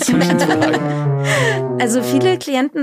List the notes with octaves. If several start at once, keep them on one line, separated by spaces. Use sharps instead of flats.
F3
D#3
D3
C#3
C3
B2
B2